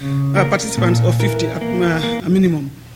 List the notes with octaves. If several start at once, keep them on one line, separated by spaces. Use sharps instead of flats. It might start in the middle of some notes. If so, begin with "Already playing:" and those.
Already playing: C#3
A#3 A#4
A#2 A4
E3 A#4
A#3
A#3